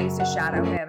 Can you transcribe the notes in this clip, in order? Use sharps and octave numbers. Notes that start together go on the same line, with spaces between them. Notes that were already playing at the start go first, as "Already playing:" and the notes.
Already playing: F#2 C#3 F#3
F#5
F#2 F3 A3 C#4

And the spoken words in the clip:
used to shadow him,